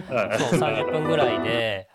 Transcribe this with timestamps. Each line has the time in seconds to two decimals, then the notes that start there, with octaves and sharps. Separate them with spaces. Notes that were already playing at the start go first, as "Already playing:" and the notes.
Already playing: F#3
0.09 A1
0.25 A1
0.40 A3
0.57 E2 F#4
0.72 E2
0.81 B4
0.89 B3
1.05 E2 D5
1.21 E2 F#4
1.30 E4
1.36 B3